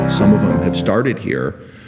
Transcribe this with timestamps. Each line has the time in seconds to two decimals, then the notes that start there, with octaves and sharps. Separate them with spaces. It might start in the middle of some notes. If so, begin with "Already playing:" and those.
Already playing: C2 C3 E3 C#5
0.19 C2 C3 E3
0.50 F2 D3 C5